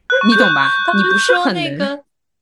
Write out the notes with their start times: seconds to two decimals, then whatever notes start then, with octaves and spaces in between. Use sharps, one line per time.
0.10 F#6
0.21 C#6
0.32 G6
0.44 G6
1.11 G6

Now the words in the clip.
你懂吧？你不是很那个，